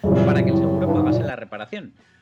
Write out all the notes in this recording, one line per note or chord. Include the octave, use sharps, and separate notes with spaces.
F#2 A#2 C#3 E3 G3 C4
A2
G2
G#2
A#2